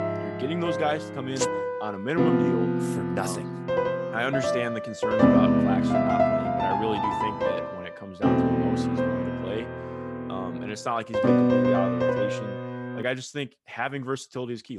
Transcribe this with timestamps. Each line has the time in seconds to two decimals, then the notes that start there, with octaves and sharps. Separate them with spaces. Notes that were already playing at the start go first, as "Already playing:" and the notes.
Already playing: G#2 F3 G#3 E5
0.65 C5
1.41 B4
2.16 C3 F3 B3
3.68 C5
3.77 B4
3.85 C5
4.33 E5
4.44 D5
5.03 B4
5.11 C5
5.19 E2 C3 G#3 B3 D5
5.90 F5
5.95 E5
6.10 F5
6.20 E5
6.45 F5
6.60 A5
6.71 G#5
6.96 A5
7.04 B5
7.11 A5
7.21 B5
7.41 C5
7.46 D5
8.22 E2 B2 A3 C4
8.97 C5
11.14 C5
11.24 B2 B3 D5
11.50 C5
11.65 C5
11.75 D5
12.00 C5
12.09 B4
12.16 C5